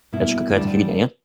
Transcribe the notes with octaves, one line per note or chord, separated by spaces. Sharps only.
G2 B2 A#3 E4
D2 D3 G3 D4